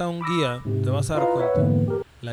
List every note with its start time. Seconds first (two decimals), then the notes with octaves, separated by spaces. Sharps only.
0.21 B5 D6 E6 A#6
0.65 G#2 C3
1.15 E4 F4 B4 D#5 F5 A#5
1.38 B4 C#5 E5 F#5
1.55 F2 G#2 D3 E3 A#3 B3
1.88 G4 A#4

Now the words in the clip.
a un guía, te vas a dar cuenta la